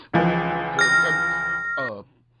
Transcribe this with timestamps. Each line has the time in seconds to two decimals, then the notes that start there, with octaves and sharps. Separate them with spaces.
0.13 C#2 E3 F3
0.79 F6 A#6